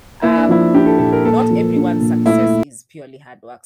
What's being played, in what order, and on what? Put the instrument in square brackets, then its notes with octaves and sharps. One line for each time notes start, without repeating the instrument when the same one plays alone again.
[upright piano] A#3 [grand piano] E4
[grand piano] D4
[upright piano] F3 [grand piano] E4
[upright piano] D4 [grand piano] G4
[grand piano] A4
[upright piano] A#2 [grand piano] A4
[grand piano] A#4
[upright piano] A#3 [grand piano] A4
[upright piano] F3
D4
A#2
[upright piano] A3 [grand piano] E4